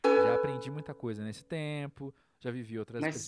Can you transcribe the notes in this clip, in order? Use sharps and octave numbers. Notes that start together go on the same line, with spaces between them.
C#4 A4 B4 G#5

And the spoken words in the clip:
já aprendi muita coisa nesse tempo, já vivi outras Mas...